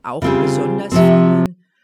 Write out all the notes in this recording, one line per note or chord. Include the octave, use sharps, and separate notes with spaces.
C#3 G3 C4 F4 G#4
C3 F3 C4